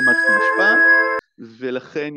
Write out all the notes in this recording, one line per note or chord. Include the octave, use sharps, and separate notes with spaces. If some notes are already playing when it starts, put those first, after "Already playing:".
Already playing: G#6
E4
C5
A4
E4 G#6
E4
C5
A4